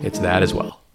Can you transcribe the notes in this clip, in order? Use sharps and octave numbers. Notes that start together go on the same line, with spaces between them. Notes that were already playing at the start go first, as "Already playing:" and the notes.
Already playing: D3
F3 G#3 D#4
D3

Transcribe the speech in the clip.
It's that as well.